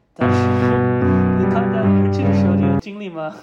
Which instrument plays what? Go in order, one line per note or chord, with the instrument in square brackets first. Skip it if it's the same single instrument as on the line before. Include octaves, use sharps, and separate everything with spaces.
[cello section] G2 [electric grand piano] B2
[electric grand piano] B2
[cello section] F#2 [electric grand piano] B2
[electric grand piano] G3
[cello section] G2 [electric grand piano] G3
[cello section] G2 [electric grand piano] C#3
[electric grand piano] C#3